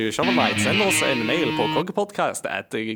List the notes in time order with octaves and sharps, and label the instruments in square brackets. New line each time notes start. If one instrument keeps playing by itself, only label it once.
[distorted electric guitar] B2
A2
G#2
A2
D#3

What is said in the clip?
Shovel Night, send oss en mail på at